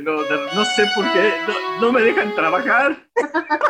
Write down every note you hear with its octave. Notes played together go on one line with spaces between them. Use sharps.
C#5
F#5
E4
F#4
G#4
C#5